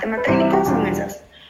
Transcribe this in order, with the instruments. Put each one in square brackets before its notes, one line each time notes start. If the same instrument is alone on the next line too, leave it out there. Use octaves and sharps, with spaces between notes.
[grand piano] B4
[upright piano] C2 C3 E3 G3 [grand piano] C5
[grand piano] E5
G4
[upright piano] E2 B2 G3 D4 F4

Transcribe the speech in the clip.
tema técnico son esas.